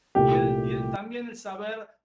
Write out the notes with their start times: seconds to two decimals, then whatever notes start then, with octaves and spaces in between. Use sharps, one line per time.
0.15 C2 A#2 A3 G4